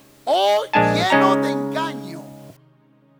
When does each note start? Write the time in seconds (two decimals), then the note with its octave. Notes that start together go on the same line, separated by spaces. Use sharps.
0.73 A#1 G#3 D4 G#5 A5
1.10 C#3 G#3 C#4 D#4 A#5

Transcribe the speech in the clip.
oh lleno de engaño.